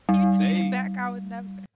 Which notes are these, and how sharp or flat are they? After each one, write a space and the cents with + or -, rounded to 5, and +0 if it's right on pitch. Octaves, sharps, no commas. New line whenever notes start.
G3 -25